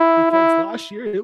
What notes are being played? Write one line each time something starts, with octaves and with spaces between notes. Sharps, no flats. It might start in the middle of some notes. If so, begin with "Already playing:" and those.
Already playing: E4
E4